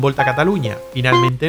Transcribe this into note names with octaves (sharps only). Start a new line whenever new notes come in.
C5 G#5
C5
F4 C6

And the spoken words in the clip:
Volta a Cataluña. Finalmente